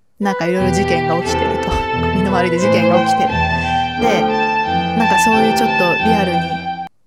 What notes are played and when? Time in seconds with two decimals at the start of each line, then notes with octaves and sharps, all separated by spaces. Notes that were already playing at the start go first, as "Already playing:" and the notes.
0.23 B4
0.57 E2 B2 G4
1.24 E2 C3 E3 A4
1.58 A4
1.92 E2 B2
2.27 B4
2.60 A2 E3 C5
2.94 G5
3.29 E2 B2 A5
3.63 G5
3.96 D2 D3 F3
4.31 A5
4.65 F2 E3 G5
4.99 A5
5.32 D2 C3 E3 G5
5.67 A5
6.01 F2 E3 G5